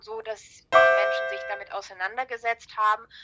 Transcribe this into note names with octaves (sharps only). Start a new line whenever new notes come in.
C5 E5 F#5 D6